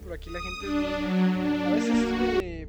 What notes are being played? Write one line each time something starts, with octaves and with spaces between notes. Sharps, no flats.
D#6
D4
F#3
D4
A#3
F#4